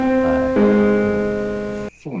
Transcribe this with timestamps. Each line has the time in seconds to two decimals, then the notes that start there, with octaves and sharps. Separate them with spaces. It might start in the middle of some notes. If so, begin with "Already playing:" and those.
Already playing: C4
0.56 G#3